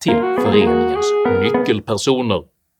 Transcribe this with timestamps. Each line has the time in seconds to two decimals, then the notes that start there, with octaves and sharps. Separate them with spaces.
0.08 A#3 F4
0.23 F#4
0.37 B3 G#4
0.45 A#3
0.52 G#3 G#4
0.61 A#3
0.67 F#4
0.96 G#4
1.25 B3 A#4
1.45 G#4
1.54 B3